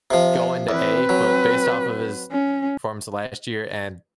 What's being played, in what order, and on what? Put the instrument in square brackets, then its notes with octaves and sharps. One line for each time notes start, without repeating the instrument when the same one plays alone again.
[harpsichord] C3 F3
[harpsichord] E2 [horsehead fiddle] C4 B4
[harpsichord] F#3
[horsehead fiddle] C#4